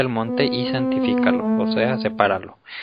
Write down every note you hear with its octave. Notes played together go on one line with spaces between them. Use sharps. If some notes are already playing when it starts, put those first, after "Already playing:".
B3
C4
B3
A3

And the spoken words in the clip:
el monte y santifícalo, o sea, sepáralo.